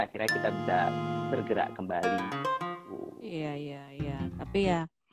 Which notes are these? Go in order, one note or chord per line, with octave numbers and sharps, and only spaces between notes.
A2 D#3 A#3 F4 G#4 A6
A#3
A2
C#3
C5
F3
C2 C3 D#3
E2 G2 F3 C4
D1 F2
A#1
A1 D3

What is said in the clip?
Akhirnya kita bisa bergerak kembali. Gitu. Iya iya iya. Tapi ya